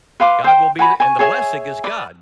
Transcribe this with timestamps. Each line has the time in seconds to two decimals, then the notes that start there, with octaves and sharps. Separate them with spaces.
0.20 B4 F5 C6 D6
0.44 C5 G5
0.79 F#4 G#5 B5
1.00 G#5 C#6
1.19 G#4 C#5 E5 G#5
1.84 B4 D5